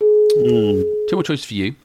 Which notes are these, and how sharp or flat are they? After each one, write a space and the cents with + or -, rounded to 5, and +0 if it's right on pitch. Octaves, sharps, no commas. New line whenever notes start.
G#4 +30